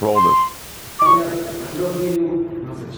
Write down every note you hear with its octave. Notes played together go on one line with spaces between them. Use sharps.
C6
D6
C#6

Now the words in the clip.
Roll this.